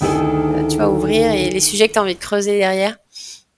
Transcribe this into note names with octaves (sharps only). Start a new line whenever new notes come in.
D2 D#3 E4 G#4 A4 G#5